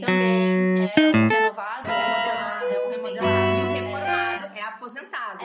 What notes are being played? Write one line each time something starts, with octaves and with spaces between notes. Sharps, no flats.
F#3
D#4
A2
A4
E5 F5 A#5 B5
B4
G2 B3 F#4 E5 B5
F4 G5